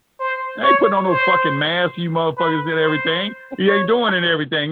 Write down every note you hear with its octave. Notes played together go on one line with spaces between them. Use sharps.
C5
C#5
C5
B4
C5
C#5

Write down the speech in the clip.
He ain't putting on no fucking mask, you motherfuckers and everything. He ain't doing it and everything.